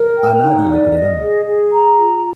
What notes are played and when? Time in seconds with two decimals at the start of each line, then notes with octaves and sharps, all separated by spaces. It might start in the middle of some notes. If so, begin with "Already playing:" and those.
Already playing: A#4
0.17 G5
0.43 D#4
0.68 D5
0.94 D#5
1.21 G#4
1.46 G#4
1.71 A#5
1.97 F4